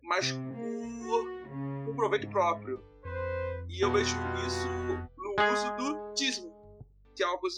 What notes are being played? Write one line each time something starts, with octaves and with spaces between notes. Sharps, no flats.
C3
A#3
F#4
C#3
G#2
F2 B4 C5
B2 G3 F4 F#4
G#3 G#4